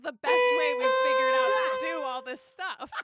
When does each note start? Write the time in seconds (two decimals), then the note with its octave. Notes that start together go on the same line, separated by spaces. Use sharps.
0.26 B4
0.82 C5